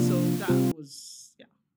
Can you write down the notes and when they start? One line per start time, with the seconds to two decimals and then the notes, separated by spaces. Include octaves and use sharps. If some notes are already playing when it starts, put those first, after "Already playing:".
Already playing: C3 F3 A#3 D4 F4
0.48 C3 G3 C4 F4